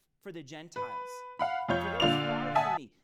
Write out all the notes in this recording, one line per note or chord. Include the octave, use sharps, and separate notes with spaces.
B4
F5 F#5 B5
F2 F4 C#5 G6
A#2 D3 F4 D5 F7
E5 F#5 G#5 A5 D#6